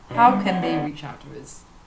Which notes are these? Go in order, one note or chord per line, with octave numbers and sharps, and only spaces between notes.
B2 D4
G3 B3
C4 C#5 F#5
B3 F#4 C#5 D5 F#5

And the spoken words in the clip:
How can they reach out to us?